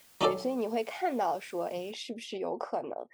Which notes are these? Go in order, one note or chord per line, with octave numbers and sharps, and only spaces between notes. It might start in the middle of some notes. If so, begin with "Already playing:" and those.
F#3 C#4 D#4 G4 A4 D5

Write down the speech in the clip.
对，所以你会看到说，哎，是不是有可能